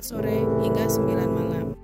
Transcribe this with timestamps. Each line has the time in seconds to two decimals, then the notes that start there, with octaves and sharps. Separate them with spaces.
0.14 C2 A2 C#3 E3